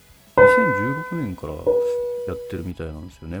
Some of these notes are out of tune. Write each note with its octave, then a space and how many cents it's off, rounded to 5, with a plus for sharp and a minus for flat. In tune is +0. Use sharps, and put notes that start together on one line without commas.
B4 +35
B4 -30